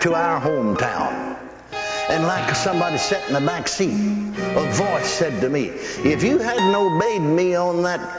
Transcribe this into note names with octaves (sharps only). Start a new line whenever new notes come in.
C#4 B4 A5
C5
A4 D#6
C4 D#4 F#4 C#5 G#5
G#4 D#5 G5
A#2 D#4
G#4
G#3
B2 F#3 G4 A#4 D#5
E2 A#2 F#4
A#5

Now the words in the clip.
to our hometown. And like somebody sat in the back seat, a voice said to me, If you hadn't obeyed me on that